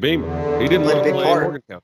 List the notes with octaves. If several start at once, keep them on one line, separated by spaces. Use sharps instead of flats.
E2
D3
E2
G3
D3
F#3
D3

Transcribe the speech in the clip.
Beamer. He didn't want to big play part. in Morgantown.